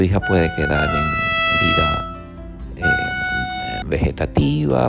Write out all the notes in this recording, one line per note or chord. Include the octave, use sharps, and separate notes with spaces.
F#5
F#5
F5
E5
F#5